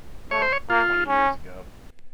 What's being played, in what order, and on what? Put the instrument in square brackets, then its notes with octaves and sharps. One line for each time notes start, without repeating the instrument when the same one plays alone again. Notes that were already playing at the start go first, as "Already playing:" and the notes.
[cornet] A3 [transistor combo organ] C#5
[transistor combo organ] C5
C#5
[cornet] A#3 [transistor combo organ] F4
[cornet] C#4